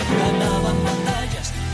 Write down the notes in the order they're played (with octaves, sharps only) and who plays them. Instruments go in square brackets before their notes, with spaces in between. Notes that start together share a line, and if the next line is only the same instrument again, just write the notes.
[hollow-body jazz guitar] E2 C3 F#3 A3 B3 G4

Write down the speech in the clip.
ganaban batallas,